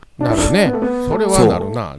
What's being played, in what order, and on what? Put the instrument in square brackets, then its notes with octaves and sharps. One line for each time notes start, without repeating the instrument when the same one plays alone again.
[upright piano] D4
E4
D4
B3
A3
B3
A3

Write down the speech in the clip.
なるね。それはなるな。